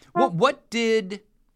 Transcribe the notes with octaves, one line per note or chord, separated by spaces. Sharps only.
F4